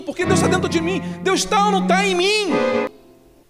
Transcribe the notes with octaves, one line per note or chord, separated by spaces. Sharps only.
F#2 C3 D#3 A3 E4 F#4
F3
F#3
A#3 B3 D4 G#4 B4 C5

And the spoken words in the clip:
Por que Deus está dentro de mim? Deus está ou não está em mim?